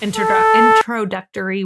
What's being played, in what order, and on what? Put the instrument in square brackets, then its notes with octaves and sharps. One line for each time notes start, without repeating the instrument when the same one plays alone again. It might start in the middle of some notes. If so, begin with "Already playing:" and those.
[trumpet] A4